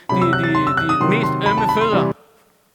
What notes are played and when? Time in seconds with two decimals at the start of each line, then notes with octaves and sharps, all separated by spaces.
0.09 C3 F#3 B5
0.22 E6
0.33 F#6
0.44 A6
0.55 C6
0.67 E6
0.77 F#6
0.89 D#6
1.00 C3 D#3 F#3 C6
1.23 C6
1.46 B5
1.58 A5
1.69 B5
1.81 C6
1.92 C3 E3 G3